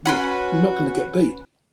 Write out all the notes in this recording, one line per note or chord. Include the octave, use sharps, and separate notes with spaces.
C#4 F#4 B4 F#5 B5 C6